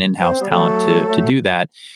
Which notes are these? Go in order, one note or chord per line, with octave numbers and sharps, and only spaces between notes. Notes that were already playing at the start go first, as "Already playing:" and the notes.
B3 C5
C4
G3 B3
F#3 A3 A4
F#3 A3